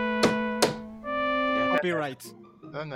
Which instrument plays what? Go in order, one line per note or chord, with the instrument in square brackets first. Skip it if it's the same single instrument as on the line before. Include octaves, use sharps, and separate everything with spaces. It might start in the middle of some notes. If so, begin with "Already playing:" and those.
Already playing: [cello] A3 [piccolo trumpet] B4
[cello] C4 [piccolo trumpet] D5